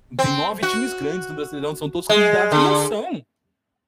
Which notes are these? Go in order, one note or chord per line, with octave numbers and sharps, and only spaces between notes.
C4
F#4
G#3
D3